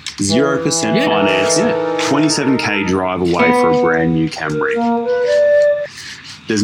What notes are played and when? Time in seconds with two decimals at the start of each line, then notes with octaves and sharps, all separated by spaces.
0.29 E3
1.14 D#4 A4 A#4
3.39 B3
4.44 A#4
4.75 A#3
5.04 B4
5.26 D5